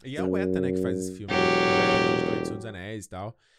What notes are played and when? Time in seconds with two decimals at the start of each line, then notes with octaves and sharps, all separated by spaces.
0.18 F#2
1.30 E1 F#3 G4